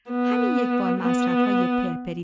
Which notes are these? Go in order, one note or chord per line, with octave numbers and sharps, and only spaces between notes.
B3
B3